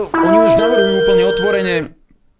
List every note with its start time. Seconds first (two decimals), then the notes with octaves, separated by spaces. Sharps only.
0.14 E4
0.59 A#4 G6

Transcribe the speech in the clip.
oni už navrhujú úplne otvorene